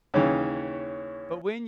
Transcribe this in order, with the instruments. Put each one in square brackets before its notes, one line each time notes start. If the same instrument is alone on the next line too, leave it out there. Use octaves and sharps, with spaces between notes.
[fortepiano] D#2 C#3 E3 [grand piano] C#5